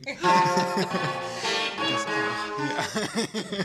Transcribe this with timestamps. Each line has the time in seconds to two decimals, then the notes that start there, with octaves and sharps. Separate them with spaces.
0.24 F3 G3
0.90 F2 A#2
1.43 G3 A3 A#3
1.78 G#2 C4 C#5
2.07 G#2 G#3
2.58 D4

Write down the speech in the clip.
Das auch, ja.